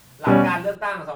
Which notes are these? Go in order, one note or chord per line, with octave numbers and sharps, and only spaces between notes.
B2 G3 C#4